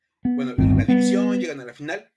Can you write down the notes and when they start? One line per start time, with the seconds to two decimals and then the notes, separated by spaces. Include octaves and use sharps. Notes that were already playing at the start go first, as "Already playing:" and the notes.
0.25 B3
0.58 D1 G1 D#3 C4
0.88 G3 B3